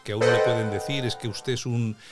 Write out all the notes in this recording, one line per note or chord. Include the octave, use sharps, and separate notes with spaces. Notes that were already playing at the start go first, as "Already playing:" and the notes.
A4 B4 C5 D#5 F#5 G5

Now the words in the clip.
que a uno le pueden decir, es que usted es un